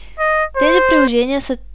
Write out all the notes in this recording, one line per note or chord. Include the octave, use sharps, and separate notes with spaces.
D#5
C5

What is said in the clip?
Тези приложения са